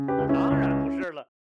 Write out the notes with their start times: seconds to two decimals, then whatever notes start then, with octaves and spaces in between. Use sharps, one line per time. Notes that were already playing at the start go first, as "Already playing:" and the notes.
Already playing: C#3
0.08 G4 B4
0.18 C#2
0.29 C#4 E4
0.50 C#2